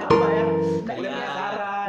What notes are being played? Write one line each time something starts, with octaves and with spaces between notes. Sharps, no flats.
F#2 E3 A4 A#4 C6